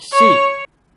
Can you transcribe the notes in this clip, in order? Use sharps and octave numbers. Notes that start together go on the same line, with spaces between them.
C#5